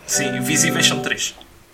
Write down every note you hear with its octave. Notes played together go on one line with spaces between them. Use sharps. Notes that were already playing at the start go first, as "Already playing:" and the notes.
C3 G3 B3 B4 D5
A4 C5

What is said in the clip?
Sim, visíveis são três.